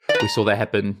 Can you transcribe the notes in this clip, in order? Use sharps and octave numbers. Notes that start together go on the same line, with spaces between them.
D5
B4
A#5